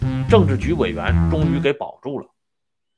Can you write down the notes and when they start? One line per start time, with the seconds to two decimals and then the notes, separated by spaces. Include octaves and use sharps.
0.02 C3
0.29 G2
0.62 D2
1.08 E2
1.42 E3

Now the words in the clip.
政治局委员终于给保住了。